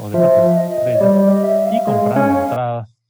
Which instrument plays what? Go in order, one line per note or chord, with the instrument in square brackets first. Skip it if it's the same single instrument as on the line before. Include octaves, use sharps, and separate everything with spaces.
[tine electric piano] F3 [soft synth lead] E5
[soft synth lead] D#5
C#5
[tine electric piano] G3 [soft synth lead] D5
[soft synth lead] D#5
E5
F5
[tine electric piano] G#3
C#4